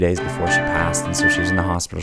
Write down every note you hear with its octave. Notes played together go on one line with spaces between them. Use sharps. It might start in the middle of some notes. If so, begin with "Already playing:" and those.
C3 F3 G3 A3 G4
C3 F3 A3 D4 D5
C3 F3 A3
C3 F3
D4 D5
A2 A3 D4 D5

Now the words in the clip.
days before she passed. And so she was in the hospital.